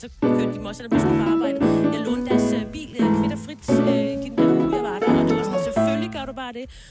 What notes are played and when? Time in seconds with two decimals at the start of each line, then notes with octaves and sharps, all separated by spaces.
0.22 B2 G#3 B3 D4
0.91 E2 D3 A3 E4
1.04 F#4
1.09 E4
1.26 E4
1.44 C#4
1.60 A2 E3 G#3 D4
1.84 D4
2.07 B3
2.30 A2 G#3 B3
2.99 G#2 E3 A3
3.68 B2 A3 C#4
3.78 D4
3.87 C#4
4.37 C#3 E3 G#3 B3 E4
4.48 F#4
4.60 E4
4.72 G#4
5.02 A4
5.07 F#2 E3 G#3 B3 G#4
5.30 A4
5.53 C#5
5.76 A2 E5